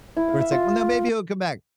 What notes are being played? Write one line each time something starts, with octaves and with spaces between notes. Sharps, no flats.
E4
F5
E5
F4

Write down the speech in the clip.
where it's like, well, no, maybe he'll come back.